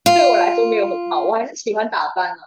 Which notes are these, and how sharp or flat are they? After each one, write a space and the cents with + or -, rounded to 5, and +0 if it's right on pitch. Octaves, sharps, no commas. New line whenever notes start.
F4 -5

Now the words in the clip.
对我来说没有很好，我还是喜欢打扮啊。